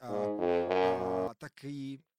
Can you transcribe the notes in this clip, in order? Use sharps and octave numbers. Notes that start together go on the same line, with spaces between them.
G#2
F2
F#2
F#2